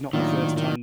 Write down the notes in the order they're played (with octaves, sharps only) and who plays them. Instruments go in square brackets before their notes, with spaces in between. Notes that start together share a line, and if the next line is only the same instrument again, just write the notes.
[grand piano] A2 F#3 A#3 D4 F4 [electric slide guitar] D#3
[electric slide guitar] D#3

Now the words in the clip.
not the first time